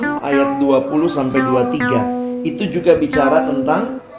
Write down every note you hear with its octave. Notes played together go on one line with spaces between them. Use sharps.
D4
C#4
D4
C4
C4
B3
B3
C4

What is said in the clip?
ayat 20 sampai 23. Itu juga bicara tentang